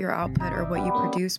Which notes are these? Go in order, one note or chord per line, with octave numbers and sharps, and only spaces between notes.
G#1 C3
D#4
D5 E5
A1 G3 B3 G4
A#3 C#4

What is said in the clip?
your output or what you produce,